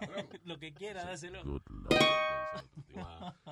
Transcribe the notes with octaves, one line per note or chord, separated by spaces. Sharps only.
D#5 G5 C#6